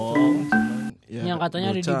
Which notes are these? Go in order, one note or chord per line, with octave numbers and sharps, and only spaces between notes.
D4
A3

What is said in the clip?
Bohong, cuman ya, yang katanya ada di bocah.